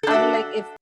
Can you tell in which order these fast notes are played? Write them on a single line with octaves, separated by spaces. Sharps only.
A4 D4 E5 F#4